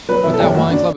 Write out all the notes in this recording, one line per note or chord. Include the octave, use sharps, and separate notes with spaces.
F#3 B4
B2 E4
A4
F#2 G4
F#1 F#4
D4